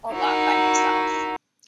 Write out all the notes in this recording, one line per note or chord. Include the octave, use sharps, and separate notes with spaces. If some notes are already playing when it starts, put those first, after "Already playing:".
D#4 E4 F#4 A#4